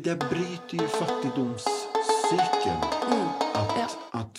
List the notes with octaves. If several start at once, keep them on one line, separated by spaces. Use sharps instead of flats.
B3
A3
A3
B3
G#4
A4
A4
G#4
F#4
G#4
E4
D#4
B3
C#4
D#4
D#4
E4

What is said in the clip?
där bryter ju fattigdomscykeln. Att, Ja. at